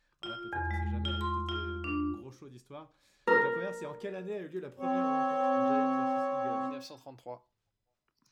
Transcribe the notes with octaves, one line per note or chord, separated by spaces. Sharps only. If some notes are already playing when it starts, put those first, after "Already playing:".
F4
E2
G#3
F4
C6
F4
D4
A#4
C4 C#5